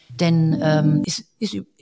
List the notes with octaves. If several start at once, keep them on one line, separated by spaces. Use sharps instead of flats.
B2
G3 B3 D4